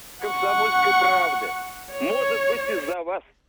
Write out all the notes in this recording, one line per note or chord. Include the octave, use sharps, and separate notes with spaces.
F#5 C#6
C#5